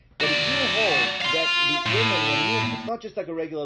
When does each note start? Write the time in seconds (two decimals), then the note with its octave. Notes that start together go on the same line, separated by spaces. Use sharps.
0.21 F#4 D5
1.21 F5 C6
1.86 A2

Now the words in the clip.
But if you hold that the uman, when he, it's not just like a regular